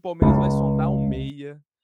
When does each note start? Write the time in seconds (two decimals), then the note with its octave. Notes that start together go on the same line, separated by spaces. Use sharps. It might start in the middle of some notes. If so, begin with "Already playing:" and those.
0.21 C#2